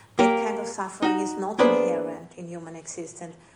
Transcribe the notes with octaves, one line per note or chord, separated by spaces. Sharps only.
A#3 G4 A#4
D#4 F#4
A#3 B3 D4 G#4 B4 C5